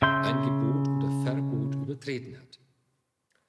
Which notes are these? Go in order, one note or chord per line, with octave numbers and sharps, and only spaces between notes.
C#3 E5 C6 G6